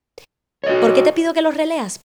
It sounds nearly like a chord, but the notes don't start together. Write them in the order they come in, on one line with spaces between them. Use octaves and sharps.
C#5 D#5 F#4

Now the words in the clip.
¿Por qué te pido que los releas?